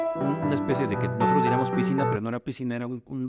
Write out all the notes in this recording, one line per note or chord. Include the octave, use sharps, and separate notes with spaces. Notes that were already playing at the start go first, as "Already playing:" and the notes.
Already playing: E4 E5
E3
G3
G2
E3 G3
B2
F#3 A4 A5
B2 G4 G5
F#3
B2 A4 A5